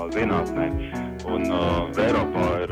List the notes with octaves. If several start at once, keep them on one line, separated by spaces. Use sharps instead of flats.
E4
A2 F#3 F#4
G#4
F#4
E4
C#3 E3
B2 F#3
A2 E3 F#4
E4
C#4
C#3 E3 B3
A2 E3 C#4
D4
F#4
B2 F#3 E4